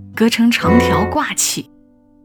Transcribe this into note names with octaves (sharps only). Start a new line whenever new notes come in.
F2 F#4 B4